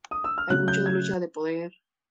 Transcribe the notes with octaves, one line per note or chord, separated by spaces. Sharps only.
D#6
E6
F6
C#3 F#3 A3 F#6
G6
G#6